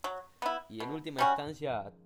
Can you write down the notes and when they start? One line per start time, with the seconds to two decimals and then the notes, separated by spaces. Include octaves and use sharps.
0.04 F#3
0.42 B3 E4
0.80 B2
1.18 G3 C#4 F#4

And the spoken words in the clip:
Y en última instancia,